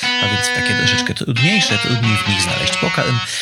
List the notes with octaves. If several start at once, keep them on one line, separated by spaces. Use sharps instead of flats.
B3
C4
A#3
F#3
F3
F#3
F#3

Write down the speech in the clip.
a więc w takie troszeczkę trudniejsze, trudniej w nich znaleźć pokarm.